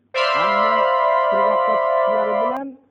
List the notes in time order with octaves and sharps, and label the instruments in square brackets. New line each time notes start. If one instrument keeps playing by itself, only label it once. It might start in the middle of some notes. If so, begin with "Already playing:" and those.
[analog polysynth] C5 D5 E5 F5 B5 C6